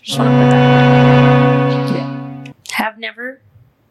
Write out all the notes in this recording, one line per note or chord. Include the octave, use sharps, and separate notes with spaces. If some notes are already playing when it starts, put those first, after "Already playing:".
C#3 B3